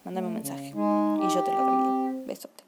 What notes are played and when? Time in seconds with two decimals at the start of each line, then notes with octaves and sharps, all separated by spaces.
0.14 A3
0.43 C#3
0.74 G#3 D#4
1.18 G4
1.58 C4